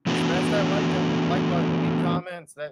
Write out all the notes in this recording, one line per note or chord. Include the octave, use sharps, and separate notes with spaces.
E3 A3 B3 D4 F#4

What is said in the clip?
Smash that like uh, like button, leave comments. That